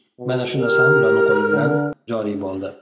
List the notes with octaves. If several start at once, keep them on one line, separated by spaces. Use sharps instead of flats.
B2
G4 A#4
D3